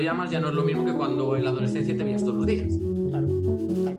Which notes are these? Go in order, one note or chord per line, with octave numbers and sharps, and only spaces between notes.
B3
E3 B4
E3 G#4
B3 F#4
D4 E4
F#4
D4
G#4
B2 F#4
G#3
E4
B2
F#4
G#3
G#3 F#4
E4
E2 F#4
F#2 E4
F#4
F#3
F#4
C#3
E4
F#2 F#4
A3 F#4
E4
F#3 E4
F#4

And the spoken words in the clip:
llamas ya no es lo mismo que cuando en la adolescencia te veías todos los días. Claro, tal